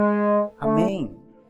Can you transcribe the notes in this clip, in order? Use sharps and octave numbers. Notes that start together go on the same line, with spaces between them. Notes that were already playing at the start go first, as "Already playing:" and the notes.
Already playing: G#3
A3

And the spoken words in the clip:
Amém.